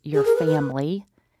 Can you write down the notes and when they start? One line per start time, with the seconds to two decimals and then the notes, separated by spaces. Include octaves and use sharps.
0.14 G#4
0.25 A#4
0.36 B4
0.47 B4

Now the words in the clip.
your family